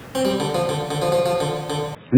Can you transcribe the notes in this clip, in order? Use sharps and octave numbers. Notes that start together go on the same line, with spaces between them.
C4
G3
D3
F3
D3
D3
F3
F3
F3
D3
D3